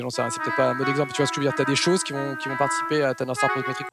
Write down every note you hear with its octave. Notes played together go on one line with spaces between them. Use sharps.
E4
D#4
E4
F#4
E4
D#4
E4
D#4
E4
D#4
D#4
E4
G#4
F#4
F#4